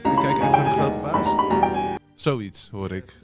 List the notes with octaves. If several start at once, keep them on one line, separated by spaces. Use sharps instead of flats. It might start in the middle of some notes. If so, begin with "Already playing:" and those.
C#2 C#3 E3 A#5
B5
A#5
C#2 C#3 E3 G#5
G5
G#5
E2 D#3 G#3
E2 D#3 G#3 B5
A#5
B5
E2 B2 G3 A#5
G5
G#5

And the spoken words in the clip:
Ik kijk even naar de grote baas. Zoiets, hoor ik.